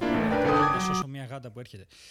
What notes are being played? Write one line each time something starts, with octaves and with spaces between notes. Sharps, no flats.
A#3 D4 E4 F4
A1 A3
C#4 D4 A#4 B4 D5 G5
G1 D3 D#3 G5 A5 D#6
D6 D#6 G#6
F#3